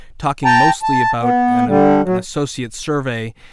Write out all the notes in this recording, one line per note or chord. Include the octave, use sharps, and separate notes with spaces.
G5 A5 A#5
A5
B3
D3 G3
F#3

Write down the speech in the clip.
talking mostly about an um, an associate survey